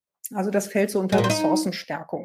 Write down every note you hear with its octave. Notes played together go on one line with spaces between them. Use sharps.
G#3
A#2
C4
D#4